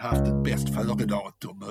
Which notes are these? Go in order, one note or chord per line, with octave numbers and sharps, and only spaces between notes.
C#2